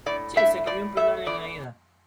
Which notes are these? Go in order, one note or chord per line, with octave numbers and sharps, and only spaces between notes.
A2 D5
A2 E5
A2 D5
A3 E5
E2 D5